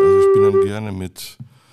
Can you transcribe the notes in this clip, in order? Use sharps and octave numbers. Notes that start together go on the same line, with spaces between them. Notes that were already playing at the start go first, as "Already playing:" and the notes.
Already playing: G4
G4